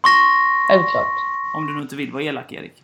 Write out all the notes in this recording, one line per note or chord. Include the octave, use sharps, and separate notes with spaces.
C6 C#6 A#6